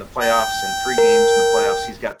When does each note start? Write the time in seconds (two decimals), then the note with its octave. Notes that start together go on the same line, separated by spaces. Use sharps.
0.21 G5
0.98 A#4